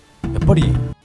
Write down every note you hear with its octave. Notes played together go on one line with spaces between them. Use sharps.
C2
D#2
B1
D3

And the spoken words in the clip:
やっぱり、